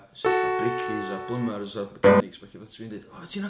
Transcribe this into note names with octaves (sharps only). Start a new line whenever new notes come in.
F#4 A4
G2 G#3 B4 D5